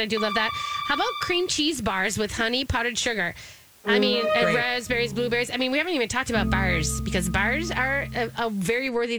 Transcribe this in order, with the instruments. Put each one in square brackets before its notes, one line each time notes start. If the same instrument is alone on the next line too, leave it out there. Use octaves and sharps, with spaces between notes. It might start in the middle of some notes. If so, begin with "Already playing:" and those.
[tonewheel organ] D6
[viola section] G#3
D#5
[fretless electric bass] C#2
[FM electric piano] C2 C3 A3 D#6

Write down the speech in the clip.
I do love that. How about cream cheese bars with honey, powdered sugar? I mean, raspberries, blueberries. I mean, we haven't even talked about bars because bars are a, a very worthy